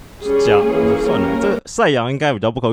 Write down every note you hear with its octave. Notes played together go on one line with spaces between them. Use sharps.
G3 C#4 G#4
E3 A#3 C#4
G3 A#3 C#4 A#4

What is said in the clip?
假算了，这个赛扬应该比较不可。